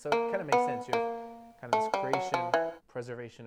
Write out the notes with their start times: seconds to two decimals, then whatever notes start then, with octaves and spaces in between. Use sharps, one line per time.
0.12 A#3
0.52 B3
0.93 A#3
1.73 A3
1.94 G3
2.13 F#3
2.34 F3
2.54 E3